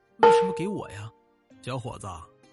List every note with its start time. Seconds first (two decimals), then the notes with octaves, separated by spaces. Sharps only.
0.23 A#4 A5